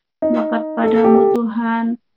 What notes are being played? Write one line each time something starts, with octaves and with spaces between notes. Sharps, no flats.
D#4
A4
A4
G4
G4